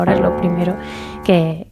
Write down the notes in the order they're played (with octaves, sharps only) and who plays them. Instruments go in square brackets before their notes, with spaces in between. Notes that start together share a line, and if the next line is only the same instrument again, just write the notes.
[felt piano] D2